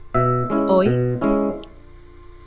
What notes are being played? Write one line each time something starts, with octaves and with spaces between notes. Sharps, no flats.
B2 E5
G#3 C#4 E4
B2
G#3 C#4 E4